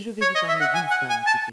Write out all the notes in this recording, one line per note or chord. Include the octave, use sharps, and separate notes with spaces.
C#5
D#5
E5
F#5
G#5
F#5
G#5
A5